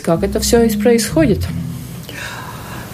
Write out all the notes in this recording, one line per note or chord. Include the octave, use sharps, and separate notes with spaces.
C2 G#2 G#3
D3 G#3
F#1 B1 C3 D#3
F2
C3 E3 F3 B3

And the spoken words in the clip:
как это все происходит.